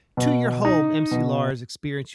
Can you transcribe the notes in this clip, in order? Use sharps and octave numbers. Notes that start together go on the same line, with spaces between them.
B2
D#4
B2